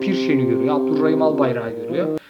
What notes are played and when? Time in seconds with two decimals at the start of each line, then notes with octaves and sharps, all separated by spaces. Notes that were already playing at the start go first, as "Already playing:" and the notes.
Already playing: C3
1.24 A#2
1.33 C3
1.41 A#2
1.91 F3
2.00 D#3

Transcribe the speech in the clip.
Pirşen'i görüyor. Abdurrahim Albayrak'ı görüyor.